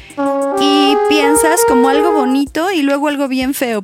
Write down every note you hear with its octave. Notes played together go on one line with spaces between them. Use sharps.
C#4
G4
G#4
A#4
A#4
G#4